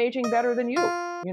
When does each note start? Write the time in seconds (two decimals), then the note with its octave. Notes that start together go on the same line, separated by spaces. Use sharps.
0.24 D#5
0.77 F4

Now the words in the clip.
aging better than you. You